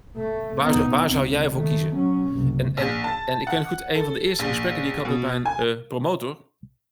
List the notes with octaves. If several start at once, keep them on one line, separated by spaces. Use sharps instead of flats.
A3
B3 D#4
C#2 C4
D#3 A3
F#3 C#4
F#1 C2
A#1
A5
F#5
A4
A#1
B2
G#5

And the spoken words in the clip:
Waar, waar zou jij voor kiezen? En, en, en ik weet goed, een van de eerste gesprekken die ik had met mijn uh, promotor,